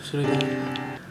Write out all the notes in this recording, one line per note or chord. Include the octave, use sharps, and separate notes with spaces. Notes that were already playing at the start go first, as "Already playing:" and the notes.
E2 C3 D4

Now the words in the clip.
ceritanya?